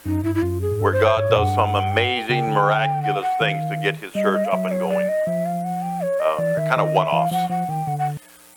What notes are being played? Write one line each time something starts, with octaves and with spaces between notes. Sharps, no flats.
F#2 D#4
G2 E4
E4
F#2 F4
G#4
G#2
G2 A4
C5
C5
G#2 C#5
A#2
F#2 F#5
G2
G5
F#5
G5
C#3 G5
D3
F#5
F5
F#5
D#3 F5
G3 D#5
D#5
F5
F#3 E5
C#5
D5
D#5
F3 E5
F5
F#5
G5
C#5
D#5
E3 D5
D#3 E5
D#3 D#5
E5
E3 F5
F3 F#5
F3 F#5
D#3 G5
D3 F#5
F#5